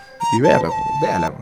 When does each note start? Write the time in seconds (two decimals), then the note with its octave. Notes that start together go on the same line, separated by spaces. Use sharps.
0.20 A#5
0.44 A5
0.68 A#5
0.72 A5